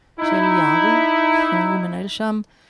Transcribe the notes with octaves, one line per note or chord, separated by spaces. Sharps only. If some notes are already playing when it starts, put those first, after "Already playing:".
D#4 E4